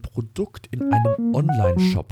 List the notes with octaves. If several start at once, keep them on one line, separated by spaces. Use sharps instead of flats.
C#4
G#5
C#5
A#3
D3
F#5
C5
F#3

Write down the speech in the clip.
Produkt in einem Online-Shop